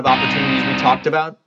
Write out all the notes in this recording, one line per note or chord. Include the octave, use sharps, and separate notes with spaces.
C2 D#4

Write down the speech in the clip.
of opportunities we talked about.